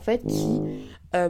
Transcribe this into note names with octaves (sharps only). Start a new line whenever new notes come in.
G#1